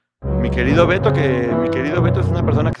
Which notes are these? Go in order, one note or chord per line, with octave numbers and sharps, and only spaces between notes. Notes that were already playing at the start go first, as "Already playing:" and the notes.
C#2 F#3
A1 F#2 C#3 A#3
C#3 C4
G2 E3
B1 F#2
F1 F#2 A#2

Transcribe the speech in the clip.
Mi querido Beto, que mi querido Beto es una persona que